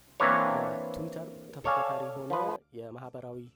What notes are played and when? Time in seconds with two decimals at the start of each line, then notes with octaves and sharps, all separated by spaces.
0.20 E3 A#3 C4 D4 B4 C#5
1.64 A4 C#5 D5 F5 G#5 A5
2.30 F3 B4